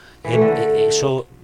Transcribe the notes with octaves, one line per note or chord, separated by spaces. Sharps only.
E3
A3
D3